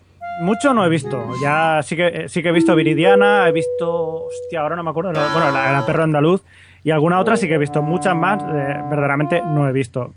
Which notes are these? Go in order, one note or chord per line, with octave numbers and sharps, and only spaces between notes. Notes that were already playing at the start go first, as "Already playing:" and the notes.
F5
B2 D3 G3
G#3 F#4 G#4 A#6
F3 C4 C6
E6
E4
B4
A2
A#2
F3
D3
F4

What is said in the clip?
Mucho no he visto. Ya sí que eh, sí que he visto Viridiana, he visto, hostia, ahora no me acuerdo, bueno, la, la perro andaluz y alguna otra sí que he visto. Muchas más, eh, verdaderamente no he visto.